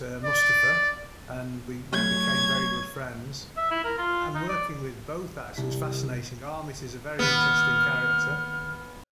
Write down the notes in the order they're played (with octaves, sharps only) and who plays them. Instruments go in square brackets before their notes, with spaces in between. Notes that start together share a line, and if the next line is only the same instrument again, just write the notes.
[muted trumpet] D5
[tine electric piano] F#3 A3 [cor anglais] C#5 [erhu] G#6
[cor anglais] E5
E4
A#4
F4
D#4
D5
[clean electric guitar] C2
[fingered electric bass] D#3 A#3 [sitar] B3 [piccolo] F6